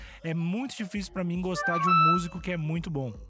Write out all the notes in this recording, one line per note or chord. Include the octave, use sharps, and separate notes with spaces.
D5
G5
D6
C#6
E6